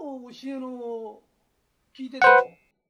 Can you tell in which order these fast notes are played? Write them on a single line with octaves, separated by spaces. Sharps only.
F#5 C5 B4